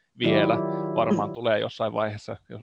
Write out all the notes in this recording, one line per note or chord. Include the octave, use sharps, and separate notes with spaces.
D#3 F#3 E4 F4 G4 D5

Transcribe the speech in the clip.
vielä. Varmaan mm. tulee jossain vaiheessa,